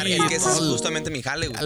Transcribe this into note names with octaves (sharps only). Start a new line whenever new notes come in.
F#3 G#4
D#4 F#4
A#3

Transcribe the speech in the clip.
ah, sí, es que ese es justamente mi jale, Ya güey.